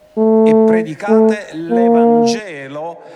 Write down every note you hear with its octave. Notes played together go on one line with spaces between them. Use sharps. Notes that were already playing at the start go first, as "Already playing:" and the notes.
A3
A3
A#3